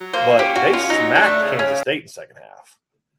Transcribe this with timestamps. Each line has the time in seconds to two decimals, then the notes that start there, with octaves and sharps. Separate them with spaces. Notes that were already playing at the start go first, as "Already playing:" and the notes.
Already playing: F#3
0.13 A#3 C5
0.39 C#4 G4
0.56 F#4
0.65 B2
0.73 F4
0.90 F#3 D#4
1.15 A3 D4
1.42 C#3
1.59 C#4
1.67 C#3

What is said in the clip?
but they smacked Kansas State in the second half.